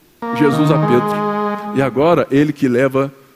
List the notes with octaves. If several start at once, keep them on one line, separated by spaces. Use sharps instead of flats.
A#3
D#3
G#3